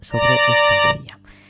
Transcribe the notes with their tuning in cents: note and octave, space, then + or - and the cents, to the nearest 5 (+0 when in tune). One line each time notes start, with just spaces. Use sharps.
D5 +0 A#5 -15